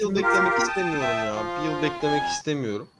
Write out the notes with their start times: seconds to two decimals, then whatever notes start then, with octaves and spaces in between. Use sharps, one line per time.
0.22 F4 G4 A#4
0.66 G5 A5 D#6
1.01 E5
1.34 F3 F4
2.03 F2 G#5